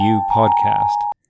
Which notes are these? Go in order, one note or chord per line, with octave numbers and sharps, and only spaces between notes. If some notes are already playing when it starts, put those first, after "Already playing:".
Already playing: G5 A5
G#5 A#5
G#5 A#5
G#5 A#5
G#5 A#5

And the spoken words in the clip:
You podcast.